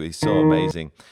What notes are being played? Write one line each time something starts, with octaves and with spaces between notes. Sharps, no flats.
D#3